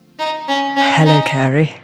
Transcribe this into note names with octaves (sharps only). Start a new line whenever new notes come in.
D#4
C#4
C#4
D#4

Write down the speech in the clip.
Hello, Carey.